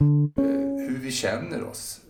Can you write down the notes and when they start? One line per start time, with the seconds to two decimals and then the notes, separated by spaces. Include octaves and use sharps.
0.01 D3
0.38 C#4